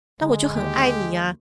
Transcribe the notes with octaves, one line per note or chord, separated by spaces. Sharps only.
D3 G#3
D#2 G4